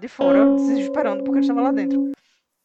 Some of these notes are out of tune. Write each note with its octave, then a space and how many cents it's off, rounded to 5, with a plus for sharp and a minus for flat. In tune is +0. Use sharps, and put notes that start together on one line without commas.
C#4 -5 C5 -30